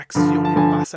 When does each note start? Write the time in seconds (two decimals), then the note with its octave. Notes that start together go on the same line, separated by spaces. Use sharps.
0.15 G2 D3 F3
0.45 A5
0.56 G2 D3 F3 G#5